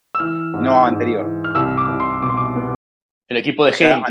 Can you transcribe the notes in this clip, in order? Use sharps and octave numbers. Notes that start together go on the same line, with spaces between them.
E6
E3 F6
G#2
G#2
E3
F6
C2 E6
D6
C2
C6
B2 D6
C6
D6
B3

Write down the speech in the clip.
No, anterior. El equipo de Heinkes.